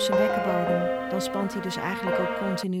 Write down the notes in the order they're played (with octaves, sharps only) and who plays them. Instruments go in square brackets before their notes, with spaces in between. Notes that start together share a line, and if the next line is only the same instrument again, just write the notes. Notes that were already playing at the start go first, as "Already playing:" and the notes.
Already playing: [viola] G#3 [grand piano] C5
[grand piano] C5
F5
D#5
[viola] C4 [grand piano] C5
[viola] A#3
[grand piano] C5
D#5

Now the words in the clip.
zijn bekkenbodem, dan spant hij dus eigenlijk ook continu